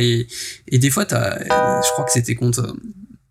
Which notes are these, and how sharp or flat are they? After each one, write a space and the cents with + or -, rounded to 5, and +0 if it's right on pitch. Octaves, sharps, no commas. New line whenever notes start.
B4 +0 D#5 -5 G5 +0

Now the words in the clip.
Et et des fois, t'as, je crois que c'était contre